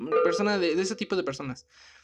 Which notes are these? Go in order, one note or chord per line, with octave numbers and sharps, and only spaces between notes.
A4 B4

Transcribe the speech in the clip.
persona de, ese tipo de personas.